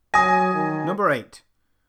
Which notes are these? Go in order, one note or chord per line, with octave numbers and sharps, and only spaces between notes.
F#3 G#5 D#6 A#6
D#3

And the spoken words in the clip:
Number 8.